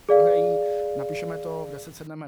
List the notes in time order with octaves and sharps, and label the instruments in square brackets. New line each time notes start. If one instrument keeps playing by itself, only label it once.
[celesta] G#4 D5 F5